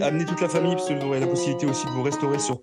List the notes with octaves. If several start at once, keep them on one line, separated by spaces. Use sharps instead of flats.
G4
D#4
F#3
C#5
F5
F3
B5
D#4
B5
D#4
G#3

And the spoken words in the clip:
amenez, toute la famille parce que vous aurez la possibilité aussi de vous restaurer sur